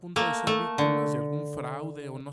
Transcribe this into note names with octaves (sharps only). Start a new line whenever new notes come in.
A3 A#3
A3
D3